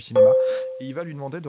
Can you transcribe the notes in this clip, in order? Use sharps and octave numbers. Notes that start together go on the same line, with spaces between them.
C5